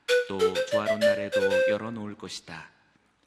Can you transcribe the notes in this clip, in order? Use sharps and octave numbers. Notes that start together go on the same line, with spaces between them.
B4
A4
C5
D5
E5
D5
C5
B4
C5